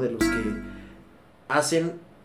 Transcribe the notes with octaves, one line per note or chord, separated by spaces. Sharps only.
G1 E4 F6 B6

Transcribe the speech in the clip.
De los que hacen